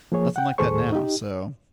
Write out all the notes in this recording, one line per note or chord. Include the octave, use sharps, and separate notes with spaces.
F3 A#3 G#4 C#5
F#5 G5
D#2 A2 G#4 A4 C5 C#6
D#4 G4